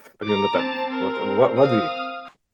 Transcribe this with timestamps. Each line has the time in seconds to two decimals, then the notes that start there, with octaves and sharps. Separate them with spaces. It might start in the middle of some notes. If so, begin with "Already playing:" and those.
0.23 A#5 D6
0.55 C4 A5
0.91 A#4
1.57 F5 D#6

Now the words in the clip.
примерно так, вот, воды.